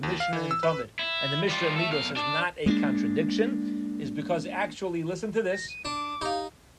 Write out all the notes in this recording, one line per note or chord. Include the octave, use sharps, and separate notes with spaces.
D#2
F5
E3
E6
B4
E4
G3 F4
A4 E5
B1 F5
D4 D5
G#3 A#3 C#4 D4
A#6
D#7
D4 D6
D#4 G4 F5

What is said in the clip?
Mishnah in Tamid and the Mishnah in Midos is not a contradiction is because actually, listen to this.